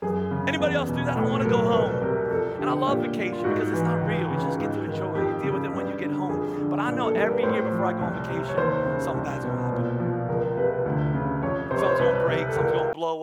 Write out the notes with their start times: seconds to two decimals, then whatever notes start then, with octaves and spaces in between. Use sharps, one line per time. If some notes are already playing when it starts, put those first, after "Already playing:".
0.02 F#2 G#4
0.31 C#3
0.59 E2
0.88 B2
1.16 A2 A4
1.37 A4
1.44 F#3 A#4
1.68 C5
1.73 C2 B4
2.01 C3 A#4
2.31 F2 A4
2.58 D3 G4
2.87 A#2 G4
3.16 G3
3.32 F4
3.44 G#2 F#4
3.73 E3
4.01 C#2
4.30 C#3
4.58 G#2
4.86 D#3
5.15 F2 G4
5.43 C#3
5.73 G2
6.00 D3
6.29 F2 G#4
6.57 D3
6.87 A#2
7.03 A4
7.15 G3 A#4
7.31 B4
7.43 A2 C5
7.72 F3
8.01 C2
8.29 C3
8.48 C#5
8.57 D#2 C5
8.86 C#3
9.14 C2
9.43 B2
9.72 A#2
10.00 F3
10.28 C#2 A#4
10.57 C3 B4
10.86 D2
11.14 C#3
11.42 F2 C#5
11.71 C3 C5
11.78 C#5
11.86 C5
11.99 C2 B4
12.27 C3
12.49 A4
12.56 C#2 A#4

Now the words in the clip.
Anybody else do that? I don't want to go home. And I love vacation because it's not real. You just get to enjoy it. You deal with it when you get home. But I know every year before I go on vacation, something bad's going to happen. Something's going to break. Something's going to blow